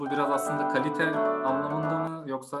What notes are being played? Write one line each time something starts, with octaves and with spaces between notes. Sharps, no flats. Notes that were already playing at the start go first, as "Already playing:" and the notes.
D3 F#5 G5
E5
F#5
G3 B3 D4
G5
D3 F#5
D5
F#3 A3 D4 E5
D5
F#2 C5
F#5
E3 B3 D4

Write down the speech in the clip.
Bu biraz aslında kalite anlamında mı yoksa?